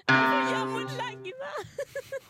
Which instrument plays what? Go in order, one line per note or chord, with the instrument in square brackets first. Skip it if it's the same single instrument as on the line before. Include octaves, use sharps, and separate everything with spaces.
[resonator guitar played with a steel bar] C3